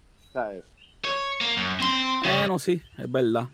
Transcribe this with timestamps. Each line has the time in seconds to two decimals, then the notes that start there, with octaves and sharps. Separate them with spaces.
1.05 C#5
1.41 A#3
1.57 F#2
1.80 C4 C6
2.25 F2 C#3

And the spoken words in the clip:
¿sabes? Bueno, sí, es verdad.